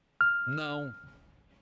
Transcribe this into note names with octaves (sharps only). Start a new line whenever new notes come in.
F6